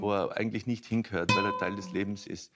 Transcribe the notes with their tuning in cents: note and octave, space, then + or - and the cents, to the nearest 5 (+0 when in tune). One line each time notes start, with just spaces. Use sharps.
B4 +40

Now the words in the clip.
wo er eigentlich nicht hingehört, weil er Teil des mhm. Lebens ist.